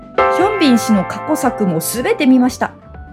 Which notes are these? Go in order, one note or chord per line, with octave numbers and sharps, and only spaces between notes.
G4 A4 C5 F5 D6 E6